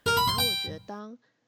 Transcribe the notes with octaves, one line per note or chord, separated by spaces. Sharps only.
A#4
B5
C6
G5